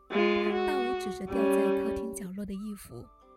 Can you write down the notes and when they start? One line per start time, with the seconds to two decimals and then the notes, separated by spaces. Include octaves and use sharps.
0.11 G#3 F4
0.53 F#4
1.28 G3 C#4